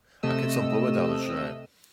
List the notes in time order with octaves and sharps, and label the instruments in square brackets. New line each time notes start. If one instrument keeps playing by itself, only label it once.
[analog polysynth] C3 A3 D#5 E6